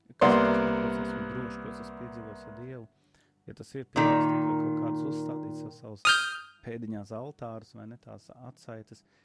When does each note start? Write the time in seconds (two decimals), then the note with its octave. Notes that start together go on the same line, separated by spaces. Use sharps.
0.21 C2 A#3 B3 D5 F#5 C6
3.96 A#2 D#3
6.05 D#6 F6 G6